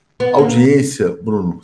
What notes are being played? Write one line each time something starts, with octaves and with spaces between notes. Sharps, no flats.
B3
A#3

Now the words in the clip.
audiência, Bruno.